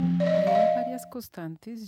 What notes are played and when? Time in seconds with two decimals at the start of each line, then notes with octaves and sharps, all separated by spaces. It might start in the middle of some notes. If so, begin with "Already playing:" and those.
Already playing: F3 C4
0.20 D5
0.26 D#5
0.34 D5
0.47 F5
0.55 D#5